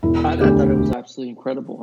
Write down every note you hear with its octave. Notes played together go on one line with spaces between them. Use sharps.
E1 E4
D2 D3 G4